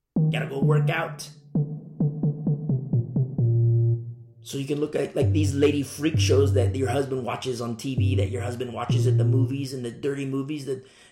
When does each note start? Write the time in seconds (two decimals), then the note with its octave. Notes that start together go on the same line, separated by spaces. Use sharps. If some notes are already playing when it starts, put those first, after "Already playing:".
0.16 D#3
0.62 D3
1.55 D3
2.00 D3
2.23 D3
2.47 D3
2.69 C3
2.93 A#2
3.16 C3
3.38 A#2
5.22 G2
6.14 G2
7.98 G2
8.90 A#2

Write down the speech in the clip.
You gotta go work out. So you can look at like these lady freak shows that your husband watches on TV, that your husband watches at the movies and the dirty movies, the